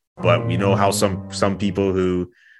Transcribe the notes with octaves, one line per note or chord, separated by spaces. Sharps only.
A#2
G#2
G2
F#2